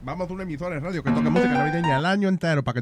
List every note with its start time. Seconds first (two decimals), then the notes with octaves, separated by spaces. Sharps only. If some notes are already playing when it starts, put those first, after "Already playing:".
1.07 D#2
1.36 B3
1.55 G5
1.84 A#5